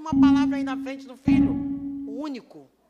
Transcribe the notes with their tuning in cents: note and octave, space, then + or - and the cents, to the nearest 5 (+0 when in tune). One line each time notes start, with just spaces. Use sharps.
C#4 -30
C#4 +15